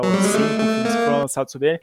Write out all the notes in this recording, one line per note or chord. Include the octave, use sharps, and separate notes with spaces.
F#3
G3
G#3
A3
A3
A#3